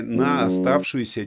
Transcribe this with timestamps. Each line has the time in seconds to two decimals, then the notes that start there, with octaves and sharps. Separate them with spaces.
0.15 F2
0.40 F#2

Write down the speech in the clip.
на оставшуюся